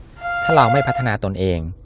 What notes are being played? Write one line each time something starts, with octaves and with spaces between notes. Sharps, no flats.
F5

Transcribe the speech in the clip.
ถ้าเราไม่พัฒนาตนเอง